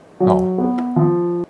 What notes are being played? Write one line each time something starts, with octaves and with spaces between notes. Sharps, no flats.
F#3
B3
F3